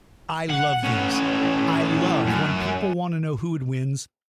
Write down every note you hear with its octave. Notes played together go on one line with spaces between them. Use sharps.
F#5
A2 C#4
F#2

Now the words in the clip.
I love these. I love when people want to know who would wins